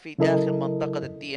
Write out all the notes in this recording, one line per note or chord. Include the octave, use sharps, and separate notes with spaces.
C#3 F#3 E4 A4 A#4 D#5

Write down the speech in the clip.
في داخل منطقة ال